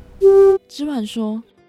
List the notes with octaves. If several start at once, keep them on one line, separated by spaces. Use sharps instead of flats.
G4